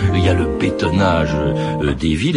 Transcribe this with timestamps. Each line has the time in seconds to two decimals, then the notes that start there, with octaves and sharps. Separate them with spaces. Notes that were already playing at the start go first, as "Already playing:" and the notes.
Already playing: A3 G4
0.08 D#4 F4
0.23 C4 G4
0.39 A3 A#4
0.54 A3
0.62 C5
0.69 D#4
0.84 D#3 A#5
0.99 A#3 A5
1.14 G3 D5
1.29 D#3 C5
1.45 D#3
1.52 A#4
1.60 A#3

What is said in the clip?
Il y a le bétonnage euh, des villes.